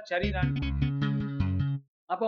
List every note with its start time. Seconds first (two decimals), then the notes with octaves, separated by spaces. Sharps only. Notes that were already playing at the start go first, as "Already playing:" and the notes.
0.23 C#2 G#3
0.42 C#3 B3
0.56 B3
0.62 C#2 C#4
0.81 C#3 B3
1.01 C#3 G#3
1.20 C#3
1.40 F#2
1.59 C#3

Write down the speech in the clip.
சரிதான். அப்ப